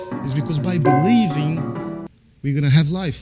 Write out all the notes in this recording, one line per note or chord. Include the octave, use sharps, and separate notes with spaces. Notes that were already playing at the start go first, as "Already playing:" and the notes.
Already playing: F#4 C#5 A#5
G2 B2
G2
A#2
G2
A#2
D4 F#4 C#5 F#5
C#3
G2 B2
A#2 C#3
E3 G3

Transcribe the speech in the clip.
is because by believing, we're going to have life.